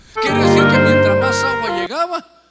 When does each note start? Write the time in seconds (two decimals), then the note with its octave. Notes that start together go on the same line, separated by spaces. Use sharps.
0.17 A4
0.27 G2 D3 G3 A#3 D#4 G4
0.44 F4
0.60 A#4
0.74 C5
1.22 A#4
1.68 F4